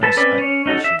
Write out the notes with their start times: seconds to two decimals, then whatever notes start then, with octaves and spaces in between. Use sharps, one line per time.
0.03 A4 B4 A5
0.17 C4 C#4 B4 D5
0.38 C#4 C#5
0.66 C#4 D#4 F#4 A4
0.84 E5